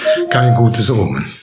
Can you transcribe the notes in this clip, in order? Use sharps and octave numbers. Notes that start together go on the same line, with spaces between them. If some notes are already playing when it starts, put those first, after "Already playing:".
D#5
F4
F5